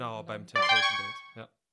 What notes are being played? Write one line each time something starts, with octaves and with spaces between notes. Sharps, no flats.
D5
C6
G5
G#6
C#6